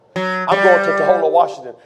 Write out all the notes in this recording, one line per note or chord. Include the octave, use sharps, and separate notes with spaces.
F#3
G3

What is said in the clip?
I'm going to Taholah, Washington.